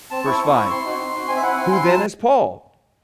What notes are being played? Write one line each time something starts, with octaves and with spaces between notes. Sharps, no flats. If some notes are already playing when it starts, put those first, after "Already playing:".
C4 A5
E4 C#6
C4
E4 C#6
C4 C6
D#4 F#4
C4
D#4 F#4
C4 G#5
E5
E4 F#5
C4 G#5
E4 C6
F#3 A5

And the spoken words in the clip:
Verse 5 Who then is Paul?